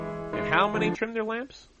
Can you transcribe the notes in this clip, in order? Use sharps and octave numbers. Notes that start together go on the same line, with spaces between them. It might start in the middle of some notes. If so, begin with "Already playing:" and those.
Already playing: E3 G#3
E3 G#3
D3 F3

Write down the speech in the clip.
And how many trimmed their lamps?